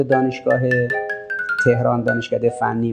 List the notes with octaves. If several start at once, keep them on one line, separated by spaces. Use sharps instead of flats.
B4 E5 G5 G#6
A6
A6
G#4 C5 D#5 G5 A6
G#6
G6
F#6
F6
F#6
C5 D#5 G5
F#6
B4 D#5 F#5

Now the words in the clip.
دانشگاه تهران دانشکده فنی